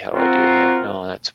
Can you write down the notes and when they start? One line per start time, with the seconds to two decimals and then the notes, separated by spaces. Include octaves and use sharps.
0.14 C4 F4 F#4 A#4